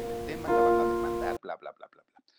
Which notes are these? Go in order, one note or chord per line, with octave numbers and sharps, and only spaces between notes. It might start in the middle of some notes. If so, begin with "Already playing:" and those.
Already playing: A#3 F4 A#4 F5
A#3 F4 A#4 F5